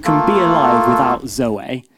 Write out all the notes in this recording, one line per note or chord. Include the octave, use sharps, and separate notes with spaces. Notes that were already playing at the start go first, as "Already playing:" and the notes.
A3 A#3 F4 A4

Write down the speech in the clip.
can be alive without Zoe.